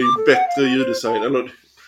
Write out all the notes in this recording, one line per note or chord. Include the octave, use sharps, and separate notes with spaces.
D6
A4
F#5
F5
F#4
C5
A5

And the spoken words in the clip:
ju bättre ljuddesign, eller